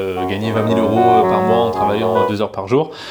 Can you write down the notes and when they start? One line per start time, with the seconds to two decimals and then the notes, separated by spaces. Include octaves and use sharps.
0.15 F#2 F#4
0.42 F#2
0.55 D#4
0.68 F#2
0.95 F#2 F#4
1.21 F#3
1.48 F#2
1.74 F#2 G#4
2.01 F#2
2.14 B4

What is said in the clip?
gagner 20 000 euros par mois en travaillant deux heures par jour.